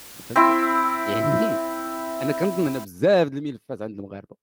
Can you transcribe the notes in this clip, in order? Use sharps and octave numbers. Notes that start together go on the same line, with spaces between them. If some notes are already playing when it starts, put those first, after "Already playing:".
C4 E4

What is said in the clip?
فهمت يعني أنا كنظن ان بزاف د الملفات عند المغاربة.